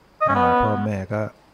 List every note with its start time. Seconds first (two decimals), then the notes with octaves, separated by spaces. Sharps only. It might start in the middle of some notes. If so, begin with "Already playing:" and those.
0.21 D#5
0.28 C#4
0.35 B3